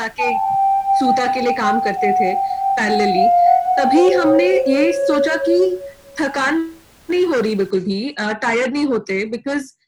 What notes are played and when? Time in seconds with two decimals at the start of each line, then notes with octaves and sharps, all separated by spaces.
0.18 A5
0.23 G5
1.96 F#5
2.26 G5
2.48 F#5
2.56 G5
2.86 F#5
3.15 F5
3.45 F#5
3.75 G5
3.96 C5
4.05 C#5
4.35 C5
4.63 C#5